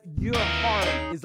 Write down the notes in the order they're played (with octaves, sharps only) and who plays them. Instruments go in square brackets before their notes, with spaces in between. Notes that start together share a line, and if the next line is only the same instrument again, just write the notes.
[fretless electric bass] E2 G#2 C3
[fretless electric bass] D#2 [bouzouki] D#3 E3 F4 [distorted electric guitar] C4 A#4
[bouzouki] D#4 G#4 C#5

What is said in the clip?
your heart is